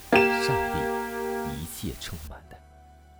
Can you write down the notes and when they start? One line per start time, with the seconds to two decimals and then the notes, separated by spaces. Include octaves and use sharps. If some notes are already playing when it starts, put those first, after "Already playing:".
0.12 A#3 G4 E7